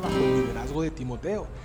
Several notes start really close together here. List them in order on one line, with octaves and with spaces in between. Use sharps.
G3 D4 D#4 C4 G4